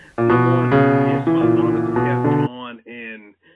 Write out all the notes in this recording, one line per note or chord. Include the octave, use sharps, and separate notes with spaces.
A#2
B2
C#3
E3
A#2
B2
D3